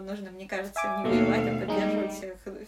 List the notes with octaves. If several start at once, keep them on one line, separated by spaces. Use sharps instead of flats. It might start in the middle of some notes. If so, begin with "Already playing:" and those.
E5 G#5 D6
D#2 B2 A3 F5
G3 G#3 D#4